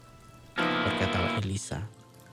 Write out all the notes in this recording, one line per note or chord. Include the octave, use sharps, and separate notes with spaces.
F3 A#3 B3 D#4 E4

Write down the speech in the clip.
Berkatalah Elisa,